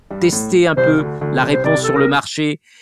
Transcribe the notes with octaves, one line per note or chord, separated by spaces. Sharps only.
G2 G3
A2
C2 C3 C5
D2 D3
D2 D3
C2 C3
C5
C2 C3 D5
A4
A#4